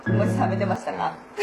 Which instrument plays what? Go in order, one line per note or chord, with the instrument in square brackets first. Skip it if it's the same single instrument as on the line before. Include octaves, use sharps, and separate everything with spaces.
[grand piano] A2 F#3 G#6